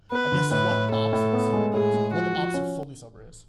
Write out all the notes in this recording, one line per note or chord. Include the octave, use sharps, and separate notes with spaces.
B3 B4
D3
A2 B4
A2
A2 A4
A2
B3
G#3
A2 G#4
G#3
F3 F#4
F3
C#4